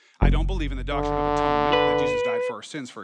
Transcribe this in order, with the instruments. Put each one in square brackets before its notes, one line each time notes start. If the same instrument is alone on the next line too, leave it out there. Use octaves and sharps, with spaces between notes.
[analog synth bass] F#1
[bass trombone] D3
[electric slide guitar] B4